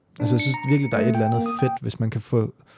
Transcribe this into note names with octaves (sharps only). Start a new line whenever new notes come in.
D4
C#7
A#5
C#7
A3
G5
A#3
D#6
G5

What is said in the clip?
Altså jeg synes virkelig, der er et eller andet fedt, hvis man kan få